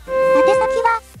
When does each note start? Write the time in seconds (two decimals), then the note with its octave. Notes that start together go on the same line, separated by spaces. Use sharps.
0.10 C5